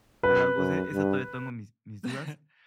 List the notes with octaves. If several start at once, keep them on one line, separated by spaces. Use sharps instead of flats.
F#2 B4
F#2
G2